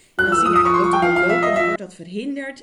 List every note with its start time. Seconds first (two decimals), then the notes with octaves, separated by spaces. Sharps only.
0.18 F#3 F#6
0.27 F3
0.32 E3 E6
0.46 F3 D#6
0.56 D#6
0.65 C#6
0.74 C6
0.84 C#6
0.93 G5
1.02 F3 F5
1.16 F5
1.29 E5
1.43 D#5
1.56 F3 E5